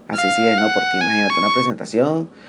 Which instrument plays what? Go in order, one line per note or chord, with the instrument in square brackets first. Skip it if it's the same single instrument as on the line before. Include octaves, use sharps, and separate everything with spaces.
[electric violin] F5
F#5
G#5
C#6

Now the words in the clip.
Así sí es, ¿no? Porque imagínate una presentación,